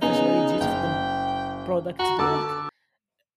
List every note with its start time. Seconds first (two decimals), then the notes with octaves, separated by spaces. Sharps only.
0.02 C#3 B3 D#4 G#4
0.61 F#1 G5
1.99 F#4 A#5
2.19 D3 A5 D6 E6